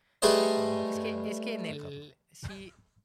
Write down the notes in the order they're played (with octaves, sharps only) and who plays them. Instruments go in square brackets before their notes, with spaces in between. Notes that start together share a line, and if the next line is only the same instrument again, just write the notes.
[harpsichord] G3 A3 G#4 B4 C5 D#5